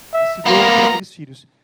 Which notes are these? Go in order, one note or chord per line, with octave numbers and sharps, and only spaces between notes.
E5
A#3 B3 F4 A#5